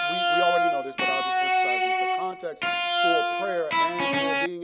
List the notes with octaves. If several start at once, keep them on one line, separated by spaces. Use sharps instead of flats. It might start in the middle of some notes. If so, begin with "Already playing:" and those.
Already playing: F4
F#4
F4
E4
C#4
C#4